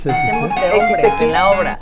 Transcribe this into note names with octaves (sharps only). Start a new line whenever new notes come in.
D#3 F#5
G#5
G#5
B3 F#5
F5
F#2 G#5
F#5
G#3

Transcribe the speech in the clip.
XX, hacemos de hombres XX. en la obra.